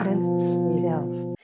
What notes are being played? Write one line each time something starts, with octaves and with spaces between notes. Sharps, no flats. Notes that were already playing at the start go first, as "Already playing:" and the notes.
Already playing: B2 F3
F3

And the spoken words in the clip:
Grenzen voor jezelf.